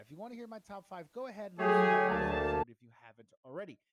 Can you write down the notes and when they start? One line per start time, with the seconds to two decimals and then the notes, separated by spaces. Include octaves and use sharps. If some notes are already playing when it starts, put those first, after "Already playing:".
1.59 F#3 A3 G4 G#4 C#5
2.11 D2 A#3 A5